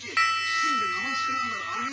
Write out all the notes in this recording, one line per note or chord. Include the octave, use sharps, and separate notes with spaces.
E6 A#6 B6 D7 E7